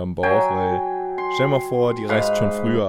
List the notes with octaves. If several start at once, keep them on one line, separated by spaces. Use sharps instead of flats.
F#3 G5 G#5
C6
G#2 B4 F5 B5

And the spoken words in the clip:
am Bauch, weil stell mal vor, die reißt schon früher